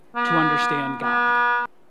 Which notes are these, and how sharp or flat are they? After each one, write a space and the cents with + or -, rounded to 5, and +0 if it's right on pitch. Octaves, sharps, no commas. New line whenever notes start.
B3 -40
B3 -40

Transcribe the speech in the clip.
to understand God.